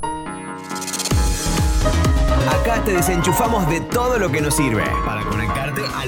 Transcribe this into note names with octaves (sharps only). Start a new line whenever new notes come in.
D#3 A#5
F#2
F#2
F#2
F#2
F#2
D#3
D#3
C#3 D#5
C#3
F2 D#5
C#5
C5
F2 C#5
C#3 D#5
F2 F5
F#5
F2 C6
A#5
A5
C#3
D#3 A#5
F#2
D#3
D#3
A#5
D#3 C6
F#2 C#6
C#6
F#2 C6
D#3 C6
C#2 C#6
C3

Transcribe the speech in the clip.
Acá te desenchufamos de todo lo que nos sirve para conectarte a